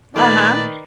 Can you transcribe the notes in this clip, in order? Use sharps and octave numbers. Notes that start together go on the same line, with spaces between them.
A#2 D#3 A3 B4 D5 A5 D6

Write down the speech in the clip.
Ajá.